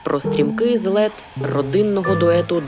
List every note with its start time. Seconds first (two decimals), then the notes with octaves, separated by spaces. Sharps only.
0.24 D#3 G3 A4 A#4
0.43 A3
1.36 C3 G#4
2.04 G#2 E3 B4 D6 A6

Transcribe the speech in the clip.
про стрімкий злет родинного дуету